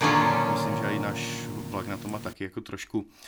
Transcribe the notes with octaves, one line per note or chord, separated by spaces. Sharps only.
A#2 D3 D#3 F#3 C#4 F4